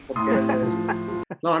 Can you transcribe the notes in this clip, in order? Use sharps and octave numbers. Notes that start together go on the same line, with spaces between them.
A2 C6 D#6
F3
F3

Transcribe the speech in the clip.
porque era el día de. No,